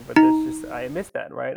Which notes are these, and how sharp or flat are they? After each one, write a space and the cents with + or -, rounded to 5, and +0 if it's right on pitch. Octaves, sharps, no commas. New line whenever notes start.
D#4 +20 A#5 +0